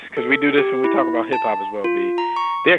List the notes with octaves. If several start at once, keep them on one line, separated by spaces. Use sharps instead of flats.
A4
G4
E4
A5
F4
A#5
C#6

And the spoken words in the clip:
because we do this when we talk about hip hop as well. B, there